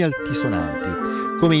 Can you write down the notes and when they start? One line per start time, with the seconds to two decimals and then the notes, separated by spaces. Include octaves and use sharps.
0.12 C5
0.19 D4 A#4
0.34 A#4
0.39 C5
0.60 C4 D5
0.73 C5
0.80 A#4
0.91 A4
1.01 A3 G4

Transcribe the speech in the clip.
altisonanti, come i